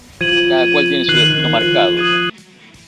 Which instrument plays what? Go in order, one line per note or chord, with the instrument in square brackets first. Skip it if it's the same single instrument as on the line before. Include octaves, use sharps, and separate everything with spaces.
[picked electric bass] F3 [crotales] G#6 D#7 F#7
[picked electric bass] D#3 [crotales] F#6 C7 F#7
[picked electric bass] D#3
F3
[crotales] D#6 G#6 D#7 F#7